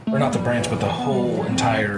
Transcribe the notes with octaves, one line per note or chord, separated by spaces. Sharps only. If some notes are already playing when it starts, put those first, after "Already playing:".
A3
B3
G3
E3
E3
B3
G3
E3
F#3
C4